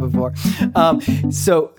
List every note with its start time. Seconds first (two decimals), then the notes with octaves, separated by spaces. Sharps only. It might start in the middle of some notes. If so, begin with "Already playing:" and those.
Already playing: F#2 D3
0.14 G3 B3
0.45 F#3 A3
0.60 G3 B3
0.77 A3 C4
0.92 B3 D4
1.07 G2 A3 C4
1.12 D3
1.23 B3 D4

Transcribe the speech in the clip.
before. Um, so